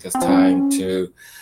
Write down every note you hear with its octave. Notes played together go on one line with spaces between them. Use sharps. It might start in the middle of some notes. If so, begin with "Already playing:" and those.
C4
F3
C#4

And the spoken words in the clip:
this time to